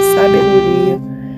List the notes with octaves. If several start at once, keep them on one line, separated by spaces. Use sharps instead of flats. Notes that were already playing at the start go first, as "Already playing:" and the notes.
Already playing: G4